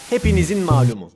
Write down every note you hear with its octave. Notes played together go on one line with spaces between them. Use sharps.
E2
B2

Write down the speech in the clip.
Hepinizin malumu.